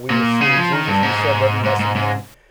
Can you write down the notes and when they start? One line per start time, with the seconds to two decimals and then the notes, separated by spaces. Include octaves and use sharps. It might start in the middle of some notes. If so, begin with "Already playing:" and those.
0.10 A#2
0.41 C#3
0.57 F3
0.73 D#3
0.88 G2
1.02 G#2
1.64 G#2
1.80 G#2
1.95 G#2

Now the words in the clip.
we receive. Jesus, you said that unless a man